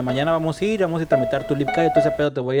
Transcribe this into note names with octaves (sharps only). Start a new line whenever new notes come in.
E5
E5
E5
F#5
E5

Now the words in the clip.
mañana vamos a ir, vamos a tramitar tu Lipcar y todo ese pedo te voy